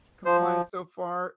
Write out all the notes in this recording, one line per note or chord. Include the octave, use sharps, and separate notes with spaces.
F3 C5